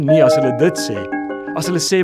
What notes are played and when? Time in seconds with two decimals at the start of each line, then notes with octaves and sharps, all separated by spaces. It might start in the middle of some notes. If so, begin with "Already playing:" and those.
0.08 D#4 D#5
0.20 D#5
0.26 A#4
0.32 G5
0.43 D4 G#5
0.60 G4 C5
0.78 D4
0.95 G4 C5
1.12 D4 G5
1.29 G4 C5
1.47 D4
1.64 G4 C5